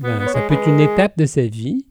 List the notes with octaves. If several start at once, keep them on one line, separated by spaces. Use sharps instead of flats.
B3
B3 B4
C#5
G#3
C#3 G#3 B4
B4
A#4
G#4